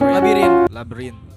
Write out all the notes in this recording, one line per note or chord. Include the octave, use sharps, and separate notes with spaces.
C#4
F#4
F4